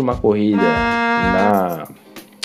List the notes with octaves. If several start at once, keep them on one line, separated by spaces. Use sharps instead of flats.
A#3